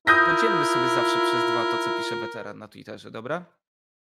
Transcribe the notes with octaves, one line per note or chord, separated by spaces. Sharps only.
E4 F4 A#4 D#6 G6 A#6